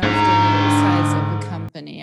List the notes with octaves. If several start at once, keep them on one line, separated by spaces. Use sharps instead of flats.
G#2 D3 A#5